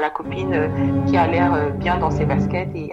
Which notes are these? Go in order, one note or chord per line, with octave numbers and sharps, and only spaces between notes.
G#1 F#2 C#3 C#4
F#1 C2 D3 G3